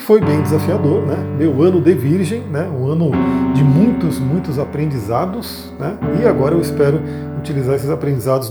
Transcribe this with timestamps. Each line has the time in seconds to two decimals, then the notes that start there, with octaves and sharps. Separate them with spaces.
0.22 G2 D3 F#3 A3
3.12 E2 C3 F#3 C4
6.01 E2 D3 A3 D4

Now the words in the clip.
foi bem desafiador, né? Meu ano de virgem, né? Um ano de muitos, muitos aprendizados, né? E agora eu espero utilizar esses aprendizados